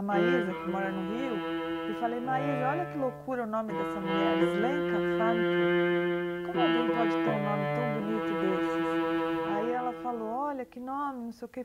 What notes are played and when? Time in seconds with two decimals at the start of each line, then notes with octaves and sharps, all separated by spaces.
0.12 F3
0.48 F3
0.84 E3
2.27 D3
3.70 E3
4.06 E3
4.41 F3
6.55 E3
6.91 E3
7.27 D3
7.98 E3